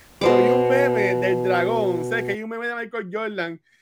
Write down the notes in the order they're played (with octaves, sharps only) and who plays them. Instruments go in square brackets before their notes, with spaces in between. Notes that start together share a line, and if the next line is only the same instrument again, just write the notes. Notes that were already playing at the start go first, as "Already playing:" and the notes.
[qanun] B2 C5 D6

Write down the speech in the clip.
pero vi un meme del dragón, ¿sabes? Que hay un meme de Michael Jordan